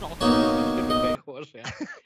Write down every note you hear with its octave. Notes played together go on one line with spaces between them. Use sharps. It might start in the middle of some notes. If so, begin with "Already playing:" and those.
B2 A#3 D#4 C#5
D#5